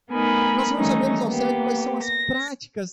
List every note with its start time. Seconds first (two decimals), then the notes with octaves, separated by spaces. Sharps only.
0.10 A3 B3 D#4 A#4 G#5 B5
0.76 D#3 E3 G3 A3 C#4 D#4
1.25 A#3 B3 G4
2.03 A#6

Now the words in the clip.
Nós não sabemos ao certo quais são as práticas